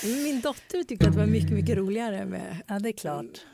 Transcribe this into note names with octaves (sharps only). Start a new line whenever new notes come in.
F#2 C3 D#3 E3